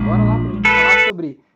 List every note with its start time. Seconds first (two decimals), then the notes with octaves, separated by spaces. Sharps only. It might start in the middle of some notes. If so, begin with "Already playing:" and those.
Already playing: A#1 A#2 F3 G#3
0.65 A4 B4